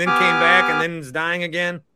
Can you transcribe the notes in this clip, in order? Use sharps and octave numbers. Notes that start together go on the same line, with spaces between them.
B3 G4 G#5 D6 F6